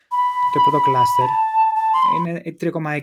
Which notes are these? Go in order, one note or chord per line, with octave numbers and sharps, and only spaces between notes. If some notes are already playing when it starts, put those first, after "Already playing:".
B5
B5
A5
A5
C6
B5